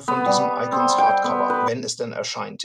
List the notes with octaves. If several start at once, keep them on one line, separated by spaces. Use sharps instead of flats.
B3
G3
C4
G5
B3
B4